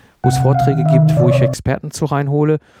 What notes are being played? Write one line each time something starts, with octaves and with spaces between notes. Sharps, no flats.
C3 F#5
F5
D#3
E5
C3 D5
C#5
D5